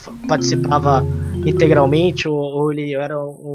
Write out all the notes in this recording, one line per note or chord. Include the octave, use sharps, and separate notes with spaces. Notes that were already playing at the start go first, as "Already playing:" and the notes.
A#3
A#3 C4
C3 F4
D#3
F2
C#3 G#4
F2
A#3
F#3
F4
D#3 F#4
C3 F4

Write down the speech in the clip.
participava integralmente ou, ou ele era